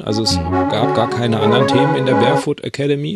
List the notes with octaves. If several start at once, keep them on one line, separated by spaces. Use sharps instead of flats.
C#4
C#4
F#2
C#4 F#4
D3 D4
C#4 F#4
C#3
G#3
C#3
G#3 A4
B4
C#3
C#5
C#4 B4
C#3
G#3
C#4
C#3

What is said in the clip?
Also es mhm. gab gar keine anderen Themen in der Barefoot Academy.